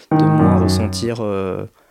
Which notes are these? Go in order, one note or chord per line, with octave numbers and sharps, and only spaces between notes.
D#3
F#2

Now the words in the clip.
de moins ressentir euh,